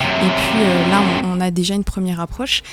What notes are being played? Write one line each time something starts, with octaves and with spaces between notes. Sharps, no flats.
F#2 C3